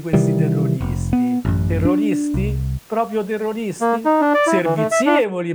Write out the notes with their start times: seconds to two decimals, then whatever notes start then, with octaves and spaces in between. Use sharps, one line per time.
0.13 C3 D#3 E3 G3
0.81 F1
1.13 B3
1.45 A1 F#2
1.85 D4
2.34 C2
3.81 A#3
4.05 D#4
4.21 D4
4.34 D5
4.47 E4
4.64 E3
4.77 A3
4.91 E5
5.06 D4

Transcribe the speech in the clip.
questi terroristi. Terroristi? Proprio terroristi? Servizievoli